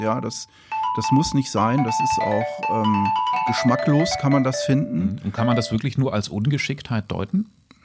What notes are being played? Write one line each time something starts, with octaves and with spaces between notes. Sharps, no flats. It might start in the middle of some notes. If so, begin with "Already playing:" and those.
Already playing: A5
A5
B5
A5
B5
F#5
A5
A5
A5
E5
D5
F#5
A5
B5
A5
A5
B5
B5
F#5
A5
F#5
E5
D5
E5
D5
E5
F#5
E5
D5
D5
E5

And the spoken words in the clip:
Ja, das, das muss nicht sein. Das ist auch ähm, geschmacklos, kann man das finden. Mhm. Und kann man das wirklich nur als Ungeschicktheit deuten?